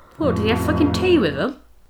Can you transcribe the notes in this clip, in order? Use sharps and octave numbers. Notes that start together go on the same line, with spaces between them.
A1 F2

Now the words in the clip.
What, did he have fucking tea with them?